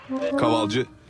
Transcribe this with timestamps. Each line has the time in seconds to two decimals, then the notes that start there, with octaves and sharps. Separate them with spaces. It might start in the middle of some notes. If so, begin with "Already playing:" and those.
0.09 C4
0.20 D5
0.30 C#4
0.41 D#4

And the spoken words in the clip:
Kavalcı